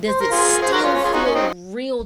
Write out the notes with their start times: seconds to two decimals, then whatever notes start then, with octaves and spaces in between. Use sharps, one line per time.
0.08 C5
0.20 A#4
0.32 F4 G#4
0.62 G#4 C5
0.72 F#4 A#4
0.83 C#4 F4
0.94 C#4
1.03 F4 G#4
1.14 D#4 F#4
1.25 C#4
1.35 C4 D#4